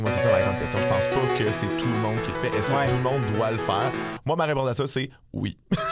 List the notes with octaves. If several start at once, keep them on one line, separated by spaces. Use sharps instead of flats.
B2 D5
C#5
D5
B2
B2 C#5
C#5
B2 F#4
G#4
F#4
E3 E4
E4
A2
F#4
E3 A4
B4
A2 A4
B4
C#5
B2 F#4
G#4
B2
A4
E3 G#4
F#4
A2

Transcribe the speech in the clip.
Moi, c'est ça ma grande question. Je pense pas que c'est tout le monde qui le fait. Est-ce que Ouais. tout le monde doit le faire? Moi, ma réponse à ça, c'est oui.